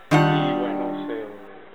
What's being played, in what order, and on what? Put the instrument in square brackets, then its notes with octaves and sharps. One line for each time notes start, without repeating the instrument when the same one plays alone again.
[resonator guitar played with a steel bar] D#3 G3 F#5 [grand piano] D4 F4 A5